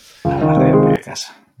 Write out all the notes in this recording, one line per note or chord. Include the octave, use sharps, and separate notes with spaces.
C#2
D#3
C3
G#3